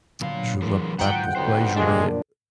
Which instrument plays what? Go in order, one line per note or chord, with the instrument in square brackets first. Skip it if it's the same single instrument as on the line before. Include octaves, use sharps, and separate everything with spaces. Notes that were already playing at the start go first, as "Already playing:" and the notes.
[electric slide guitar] A#2 F5 [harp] D3 F#3 B3
[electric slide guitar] E3 G#4 A#4
[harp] D#1 F4 [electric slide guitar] G#2 A#5 [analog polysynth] F#5 G5
[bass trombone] B1 [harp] D3 C4 [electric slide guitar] A4 C5
[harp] F#1 F2 [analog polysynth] A#2 D4 [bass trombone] G#3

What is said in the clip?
Je vois pas pourquoi il jouerait